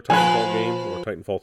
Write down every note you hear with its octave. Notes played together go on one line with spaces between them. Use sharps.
F3 B4 G#5